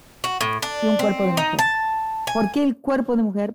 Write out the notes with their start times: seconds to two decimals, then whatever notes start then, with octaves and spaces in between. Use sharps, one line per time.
0.24 F#4
0.41 A2
0.62 D4
0.99 C4
1.37 D#4
1.59 A5
2.27 G#5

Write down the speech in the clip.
y un cuerpo de mujer. ¿Por qué el cuerpo de mujer?